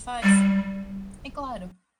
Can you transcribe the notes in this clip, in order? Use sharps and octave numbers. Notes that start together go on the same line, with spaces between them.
G3